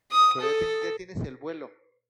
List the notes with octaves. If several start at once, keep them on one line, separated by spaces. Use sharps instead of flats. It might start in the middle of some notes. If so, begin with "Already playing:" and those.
D#6
A4